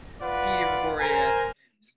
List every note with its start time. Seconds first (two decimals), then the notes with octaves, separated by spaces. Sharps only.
0.22 F4 B4 D5 F#5
1.00 A#4 C5 G#5 A#5